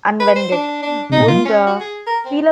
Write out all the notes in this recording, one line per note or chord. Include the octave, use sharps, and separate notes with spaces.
B4
C5
D4
D4
D#4
F4
C#4
F#4
G#4
A#4
C4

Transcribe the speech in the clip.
anwendet. Mhm. Und viele